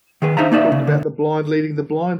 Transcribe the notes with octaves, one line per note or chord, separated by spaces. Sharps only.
D#3 G#4 B4
D4 D#4 C5 E5 F5 A#5
A#3 D#4 D5 E5
C#3
D3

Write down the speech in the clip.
talked about the blind leading the blind.